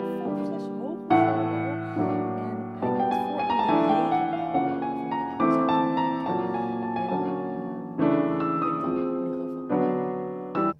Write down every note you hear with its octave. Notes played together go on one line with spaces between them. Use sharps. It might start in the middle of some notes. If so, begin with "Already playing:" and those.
Already playing: E3 G3 B3
D3 G3 A#3 D4
A2 E3 A3 F#5
A2 F#3 A#3 D4
B2 G3 B3 A5
G5
G#5
G#5
A#5
A5
E3 A3 D4 G#5
G5
F#5
F5
C#3 F3 A#3 C#4 F#5
G#5
A#5
E3 A3 C4 D6
A5
A#5
A#2 F#3 A#3 A5
G#5
A5
G#5
D3 F#3 A#3 C#4 A5
C#3 E3 A3 D4
E6
D#6
F3 G#3 C4
D3 F#3 B3 D4
E3 G3 E6